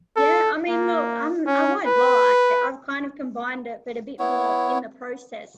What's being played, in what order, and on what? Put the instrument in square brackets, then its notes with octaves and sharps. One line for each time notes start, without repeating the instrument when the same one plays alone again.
[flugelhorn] A4
A#3
C#4
B4
[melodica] B3 E4 C#5